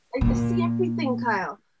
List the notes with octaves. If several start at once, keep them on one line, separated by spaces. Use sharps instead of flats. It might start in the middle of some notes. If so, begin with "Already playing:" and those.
A#2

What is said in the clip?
I, I see everything, Kyle.